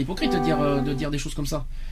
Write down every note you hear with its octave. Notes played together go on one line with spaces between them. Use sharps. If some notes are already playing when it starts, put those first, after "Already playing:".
B3 G4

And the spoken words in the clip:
hypocrite de dire euh, de dire des choses comme ça.